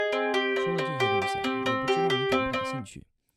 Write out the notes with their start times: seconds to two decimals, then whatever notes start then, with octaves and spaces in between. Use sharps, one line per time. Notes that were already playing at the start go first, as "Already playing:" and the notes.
Already playing: G#4 D#5
0.13 C4
0.34 G4
0.56 C4
0.78 C4
1.00 G4
1.22 G4
1.44 C4
1.66 C4
1.88 G4
2.10 G4
2.32 C4
2.53 C4